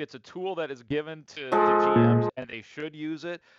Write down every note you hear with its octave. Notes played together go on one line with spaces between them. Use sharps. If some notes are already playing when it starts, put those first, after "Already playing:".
F3 G#3 A4
A#2